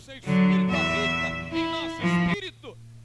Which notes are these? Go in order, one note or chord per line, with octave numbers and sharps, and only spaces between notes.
D3 F#3
E2 E5
E4
F3